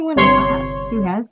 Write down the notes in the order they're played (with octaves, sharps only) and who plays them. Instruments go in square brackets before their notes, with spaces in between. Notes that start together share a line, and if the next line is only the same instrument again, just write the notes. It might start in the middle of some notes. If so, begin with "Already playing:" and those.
[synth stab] G1 C3 C#5 C6